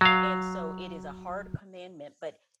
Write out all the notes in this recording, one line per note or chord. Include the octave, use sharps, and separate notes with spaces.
F#3 F5